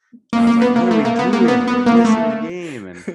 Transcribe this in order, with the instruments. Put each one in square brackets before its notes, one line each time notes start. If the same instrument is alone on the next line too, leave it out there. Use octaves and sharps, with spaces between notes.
[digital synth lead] A#3
A#3
B3
A#3
A3
A#3
B3
A#3
B3
B3
A#3
A3